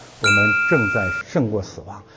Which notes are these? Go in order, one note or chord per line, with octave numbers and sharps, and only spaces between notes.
F6 D7 E7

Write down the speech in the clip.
我们正在胜过死亡。